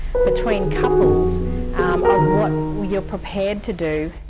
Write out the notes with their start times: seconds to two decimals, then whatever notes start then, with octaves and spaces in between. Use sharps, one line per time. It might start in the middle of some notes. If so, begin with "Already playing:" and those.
0.15 B4
0.24 F#3 A#4
0.50 G#4
0.63 D#3
0.76 F#4
0.83 G#4
0.90 F#4
1.02 F2
1.41 B3
1.79 F#3 G#4
2.05 A#4
2.17 D#3